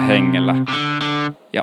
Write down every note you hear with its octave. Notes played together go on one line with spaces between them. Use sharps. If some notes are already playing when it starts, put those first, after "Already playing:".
Already playing: C3
C3
D3
D3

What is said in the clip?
hengellä. Ja